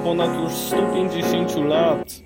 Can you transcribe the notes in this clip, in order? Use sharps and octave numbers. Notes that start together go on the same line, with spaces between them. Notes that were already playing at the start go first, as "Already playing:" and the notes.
Already playing: C#3 F3 G#3 B3
C#3 F3 G#3 B3
A#2 F3 G#3 C#4 F#4
A#2 F3 G#3 C#4 F#4
A#2 F3 G#3 C#4 F#4